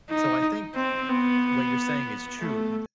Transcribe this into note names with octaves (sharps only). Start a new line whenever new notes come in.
D#4
C4
B3
A3